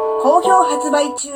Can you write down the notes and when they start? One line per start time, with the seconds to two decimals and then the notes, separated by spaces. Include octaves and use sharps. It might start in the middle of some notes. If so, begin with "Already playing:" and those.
Already playing: A4 D#5 A5 C#6
0.44 B4 F#5 B5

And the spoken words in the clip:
好評発売中。